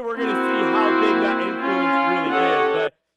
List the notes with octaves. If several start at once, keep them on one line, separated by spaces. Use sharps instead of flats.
A#3 C4 E4 F#4
C#4 F4
G4 A4 C#5 D#5 F#5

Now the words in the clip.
we're going to see how big that influence really is. But